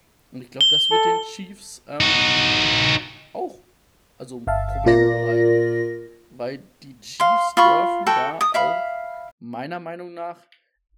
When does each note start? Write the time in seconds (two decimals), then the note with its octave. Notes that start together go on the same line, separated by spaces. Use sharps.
0.61 G7
0.92 A4
2.00 D#4 F#4
4.47 G1 E5 F5 A5
4.86 A#2 F4 A#4 D5 A#6
7.20 F5 C6
7.57 F4 B5 C#6
8.06 F#4 A4 G5
8.41 D#6
8.54 E5 F5 B5